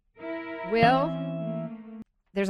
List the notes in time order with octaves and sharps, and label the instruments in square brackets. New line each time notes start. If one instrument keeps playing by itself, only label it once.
[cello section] E4 A#4
[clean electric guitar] E3 E5 [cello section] C4 C#4
[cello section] A3 A#3